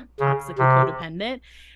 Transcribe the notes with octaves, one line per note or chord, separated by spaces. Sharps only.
C#3
C3